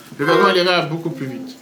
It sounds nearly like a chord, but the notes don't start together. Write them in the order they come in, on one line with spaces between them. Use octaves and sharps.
C5 F#4 A#4